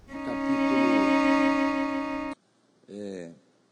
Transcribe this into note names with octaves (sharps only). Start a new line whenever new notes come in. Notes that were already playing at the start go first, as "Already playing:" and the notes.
C#4 D#4